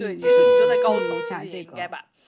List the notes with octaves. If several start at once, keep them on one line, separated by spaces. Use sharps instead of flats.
B4
A#4